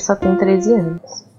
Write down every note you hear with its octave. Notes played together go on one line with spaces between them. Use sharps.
F4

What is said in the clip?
só tem 13 anos.